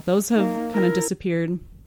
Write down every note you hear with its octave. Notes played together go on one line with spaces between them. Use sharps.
A#3 D#4
E4 A#4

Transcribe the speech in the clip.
Those have kind of disappeared.